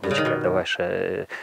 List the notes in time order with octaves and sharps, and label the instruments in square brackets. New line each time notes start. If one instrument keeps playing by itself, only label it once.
[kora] G2
C#3
D#3
B2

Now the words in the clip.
Зачекай, давай ще